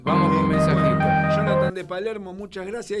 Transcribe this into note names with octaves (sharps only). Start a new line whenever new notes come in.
F2 D#3 G3 C6
D#5
D#5
G5
D#5
C5